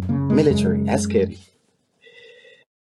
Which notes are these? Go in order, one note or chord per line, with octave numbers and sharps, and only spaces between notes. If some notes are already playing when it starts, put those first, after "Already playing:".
Already playing: F#2
C#3 A#3
G#3
F#2 G#3